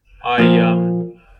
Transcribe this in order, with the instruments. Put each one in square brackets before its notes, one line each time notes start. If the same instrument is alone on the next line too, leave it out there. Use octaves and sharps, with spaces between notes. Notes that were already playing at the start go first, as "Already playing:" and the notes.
[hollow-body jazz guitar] A#2 F3 A#3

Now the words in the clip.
i um,